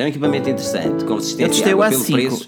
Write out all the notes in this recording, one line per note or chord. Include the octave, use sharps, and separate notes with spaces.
A2 G3 C#4 B4
C#5
C#5
C#3 E3 A3 E4
E3 A3 D4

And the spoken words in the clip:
É um equipamento interessante, com eu resistência o água pelo A5, preço.